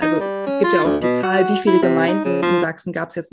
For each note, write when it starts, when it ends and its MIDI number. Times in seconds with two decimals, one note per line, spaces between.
0.02 0.16 63
0.20 0.44 55
0.47 0.63 61
0.64 0.84 65
0.84 0.96 38
1.02 1.21 47
1.23 1.60 66
1.67 1.80 64
1.82 2.05 48
2.08 2.21 63
2.25 2.38 49
2.42 2.62 53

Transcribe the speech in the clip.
Also es gibt ja auch die Zahl, wie viele Gemeinden in Sachsen gab es jetzt